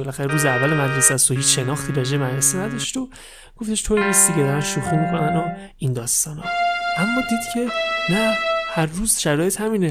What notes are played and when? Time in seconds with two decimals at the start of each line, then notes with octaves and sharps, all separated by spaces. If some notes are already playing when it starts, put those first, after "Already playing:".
0.29 G4 A#4 D#5
1.36 C#3
3.97 G3 F4
4.86 F3 F5
6.43 F5
7.68 E5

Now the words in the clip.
بالاخره روز اول مدرسه است و هیچ شناختی راجع مدرسه نداشت و گفتش تو نیستی که دارن شوخی می‌کنن و این داستان ها اما دید که نه هر روز شرایط همینه.